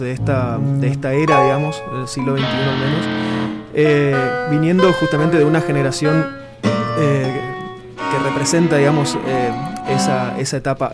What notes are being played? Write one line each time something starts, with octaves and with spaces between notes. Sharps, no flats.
A1
C#3
B5
A4 C#5 F#5 G#5 C#6
B3
A3 D#4
E4
B3
C5
F3
C#4
A#2 A3 C#5 D5
F#4
C#4 D#4 F#4 A#4
B3 D#4 E4
F3 A3 C#4 F#4
G3 C4 E4 F#4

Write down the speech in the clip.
de esta, de esta era, digamos, del siglo XXI al menos, eh, viniendo justamente de una generación eh, que representa, digamos, eh, esa, esa etapa.